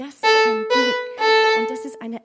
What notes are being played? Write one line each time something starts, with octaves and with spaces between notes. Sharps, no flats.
A4
B4
A4